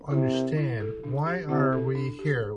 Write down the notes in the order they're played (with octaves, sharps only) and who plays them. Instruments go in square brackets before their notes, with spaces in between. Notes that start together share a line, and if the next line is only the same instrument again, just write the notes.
[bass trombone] C3 [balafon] E4
[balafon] A#4
E4
A4
D4
G4
[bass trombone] C3 [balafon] E4
[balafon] A4
D4
G4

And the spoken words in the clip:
understand: why are we here?